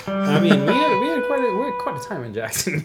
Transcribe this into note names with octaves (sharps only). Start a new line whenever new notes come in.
G3
B4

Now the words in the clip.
I mean, we had we had quite a we had quite a time in Jackson.